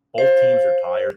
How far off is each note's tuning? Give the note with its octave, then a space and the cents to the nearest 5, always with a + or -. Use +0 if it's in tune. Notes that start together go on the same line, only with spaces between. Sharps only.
C5 +25 F5 +0